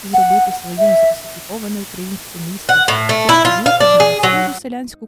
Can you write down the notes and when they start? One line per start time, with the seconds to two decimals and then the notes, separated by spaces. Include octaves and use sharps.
0.14 F#5
0.78 E5
2.69 F#5
2.88 A2
3.09 A3
3.29 E4
3.45 F4
3.66 F5
3.80 D4
4.00 G#4
4.23 F#3